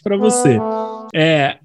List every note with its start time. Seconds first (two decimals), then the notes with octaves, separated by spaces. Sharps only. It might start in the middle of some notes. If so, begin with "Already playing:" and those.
0.20 B3
0.57 A3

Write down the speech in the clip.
para você. É,